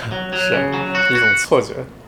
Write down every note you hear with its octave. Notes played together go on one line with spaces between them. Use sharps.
F#3
F#3
C#3
F#3
F#4
F#4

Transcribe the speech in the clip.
是啊，一种错觉。